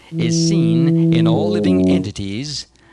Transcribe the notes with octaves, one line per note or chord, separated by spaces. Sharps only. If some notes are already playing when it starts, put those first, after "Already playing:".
E3
G#2
F#2